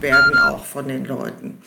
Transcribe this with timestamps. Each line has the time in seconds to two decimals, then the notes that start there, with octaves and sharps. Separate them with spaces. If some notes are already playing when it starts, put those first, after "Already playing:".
0.12 F6
0.33 F6